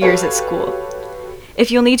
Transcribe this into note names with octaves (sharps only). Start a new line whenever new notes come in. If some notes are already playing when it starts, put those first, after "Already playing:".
F#4 G4 A4 B4 C#5 F5